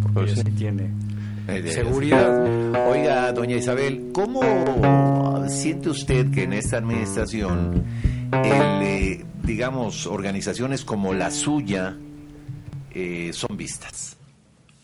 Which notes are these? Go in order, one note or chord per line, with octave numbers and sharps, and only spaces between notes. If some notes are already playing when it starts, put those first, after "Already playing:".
Already playing: G#2
G#2
A2
C3
B2
A#2
B2
C3
C3
C#3
C#3
C3
A#2
G2
F#2
F#2
F2
A#2
B2
C3
C#3
D3
E3
D#3
D3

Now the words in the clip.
porque pues ella sí tiene eh, seguridad. Oiga, doña Isabel, ¿cómo siente usted que en esta administración, el, eh, digamos, organizaciones como la suya eh, son vistas?